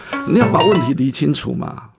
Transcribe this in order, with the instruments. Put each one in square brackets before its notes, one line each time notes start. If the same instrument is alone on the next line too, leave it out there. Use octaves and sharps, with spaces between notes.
[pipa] C#4
[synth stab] A2 C3 G3 [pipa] A4
[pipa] A#5
E5 B5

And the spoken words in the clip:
你要把问题理清楚嘛。